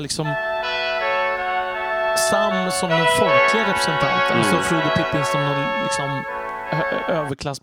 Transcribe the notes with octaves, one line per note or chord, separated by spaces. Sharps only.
A3 F#4 E5 A5
B4 E5
A4 C#5
C#5 F#5
E5 A5
C#5 F#5
B4 E5
A3 C#4 F#4 A4 C#5
B4
C#5 F#5
B4 E5
B4 E5
A4 C#5
A3 C#4 F#4 B4
A4 C#5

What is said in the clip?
liksom Sam som den folkliga representanten Mm. så Frodo och Pippin som någon liksom överklass